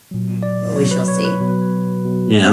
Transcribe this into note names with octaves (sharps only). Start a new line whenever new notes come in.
A#2 F#3
D5
B2 F#3 C#5
B4
C#5
B4
B2 F#3
B2 F#3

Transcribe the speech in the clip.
But we shall see. yeah.